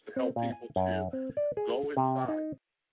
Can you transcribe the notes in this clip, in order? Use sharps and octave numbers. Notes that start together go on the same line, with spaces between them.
C4
A#2
G#5
F#2
C4
D5
G#4
C3
D#4